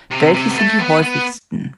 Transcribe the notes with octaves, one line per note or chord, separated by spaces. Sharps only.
C3
C3
B3
A3
B3
B3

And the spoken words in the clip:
Welche sind die häufigsten?